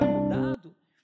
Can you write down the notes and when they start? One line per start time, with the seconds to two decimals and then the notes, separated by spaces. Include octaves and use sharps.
0.01 C2 D4
0.34 C3